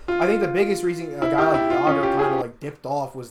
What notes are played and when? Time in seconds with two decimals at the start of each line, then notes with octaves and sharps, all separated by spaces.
0.08 F4
1.22 E4
1.38 G4
1.54 E4
1.70 F4
1.87 C#4
2.03 G4
2.19 G#4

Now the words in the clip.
I think the biggest reason a guy like Jagr kind of like dipped off was